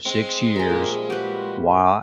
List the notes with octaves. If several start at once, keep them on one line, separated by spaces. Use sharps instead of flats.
G#3 C4
G#4 A#4 E5
A#2 F3 G3
F#4 G4 B4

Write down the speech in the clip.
six years, while